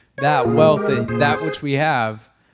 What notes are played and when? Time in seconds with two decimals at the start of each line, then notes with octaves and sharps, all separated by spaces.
0.18 C#5
0.27 C5
0.36 A#4
0.45 A#2 F4 G#4
0.61 G#3
0.76 G#3 G4 A#4
0.93 A#2
1.08 A#2 G#4 C5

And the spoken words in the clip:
that wealth, that, that which we have,